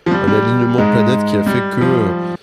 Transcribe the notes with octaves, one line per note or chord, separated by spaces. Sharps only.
F3
G3
G3
G#2 G#3
G3
F3